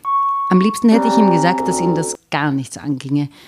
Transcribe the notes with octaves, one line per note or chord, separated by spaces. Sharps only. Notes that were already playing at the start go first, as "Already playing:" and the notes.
C#6
G3 C4 C#4 A#5
D2